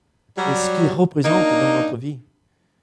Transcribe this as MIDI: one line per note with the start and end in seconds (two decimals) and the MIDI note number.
0.37 0.93 54
0.37 0.93 55
1.25 1.89 58
1.25 1.89 62
1.25 1.89 63